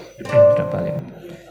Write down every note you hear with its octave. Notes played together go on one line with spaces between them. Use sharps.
C4 D4